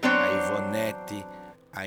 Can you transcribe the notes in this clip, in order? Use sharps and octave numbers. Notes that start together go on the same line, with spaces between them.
F#3 B3 C4 D4 C5 C#5